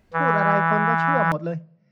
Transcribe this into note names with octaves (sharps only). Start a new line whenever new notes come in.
E3